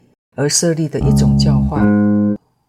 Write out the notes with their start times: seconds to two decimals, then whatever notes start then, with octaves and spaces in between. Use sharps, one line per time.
1.01 C#2
1.76 G#2